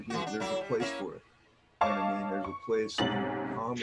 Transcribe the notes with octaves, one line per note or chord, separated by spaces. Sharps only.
E3 F#4
D4
F#3 E4 A4
G3
A#3 C#4 E4
C#5 D#5 F5 A5 C#6 D6
C#6
B1 G#2 C3 C#4 A6 F#7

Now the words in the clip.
humor, there's a place for it. You know what I mean? There's a place in comedy